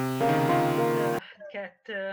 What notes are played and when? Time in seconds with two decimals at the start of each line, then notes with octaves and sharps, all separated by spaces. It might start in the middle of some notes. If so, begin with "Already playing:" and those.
Already playing: C3
0.20 C#3 A#3
0.29 D#3
0.38 C#3
0.49 D#3 F4
0.78 A#3